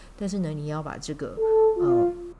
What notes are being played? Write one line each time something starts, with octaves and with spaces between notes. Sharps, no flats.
A4
F4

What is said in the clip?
但是呢，你要把这个呃